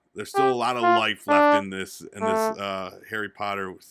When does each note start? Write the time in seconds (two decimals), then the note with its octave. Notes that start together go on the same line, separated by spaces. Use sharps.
0.35 G4
0.83 F4
1.29 D4
2.21 A3